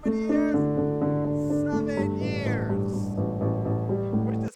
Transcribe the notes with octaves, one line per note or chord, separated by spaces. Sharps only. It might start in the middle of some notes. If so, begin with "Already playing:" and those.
A3
D4
D3
D3
D3
D3
D4
A3
G2
A1
A1
G2
G2
A1
A1
A1
G3
A2